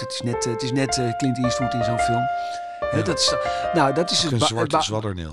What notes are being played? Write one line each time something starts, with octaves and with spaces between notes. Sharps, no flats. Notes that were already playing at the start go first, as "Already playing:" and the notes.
Already playing: C5
A4
F5
D5
F5
D#5
F5
D5
C5
D5
F5
D#5